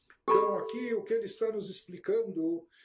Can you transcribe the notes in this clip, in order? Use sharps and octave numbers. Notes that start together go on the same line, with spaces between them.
G4 A4 B5